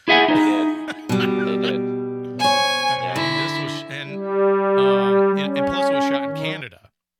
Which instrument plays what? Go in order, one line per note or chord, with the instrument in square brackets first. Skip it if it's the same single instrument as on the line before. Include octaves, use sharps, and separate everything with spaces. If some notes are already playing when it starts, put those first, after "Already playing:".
[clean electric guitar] E4 G#4 E5 F#5 G#5
D#4
[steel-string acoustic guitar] B2 G3
[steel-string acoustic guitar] C5 C#5 [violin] G#5
[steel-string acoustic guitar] D3 [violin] E4
[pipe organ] G3
C#4
D#3